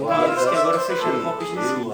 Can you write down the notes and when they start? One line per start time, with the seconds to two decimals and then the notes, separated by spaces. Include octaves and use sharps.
0.10 E4
0.28 F4
0.37 C5
0.47 D5
0.56 E5
0.65 D5
0.77 C5
0.90 B4
1.02 A4
1.38 G#4
1.56 D4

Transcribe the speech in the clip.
Pinheiro. Pinheiros que agora fecharam com a pista de amigo,